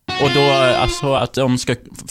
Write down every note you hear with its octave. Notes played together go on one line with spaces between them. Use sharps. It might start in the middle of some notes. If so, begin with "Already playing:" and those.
F#4
F4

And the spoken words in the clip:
Och då alltså att de ska